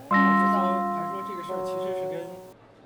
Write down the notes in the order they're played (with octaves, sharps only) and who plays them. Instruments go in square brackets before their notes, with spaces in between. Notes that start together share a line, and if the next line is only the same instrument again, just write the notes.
[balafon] G3 C#4 [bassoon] F4 [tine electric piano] C6 E6 A#6
[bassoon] F#3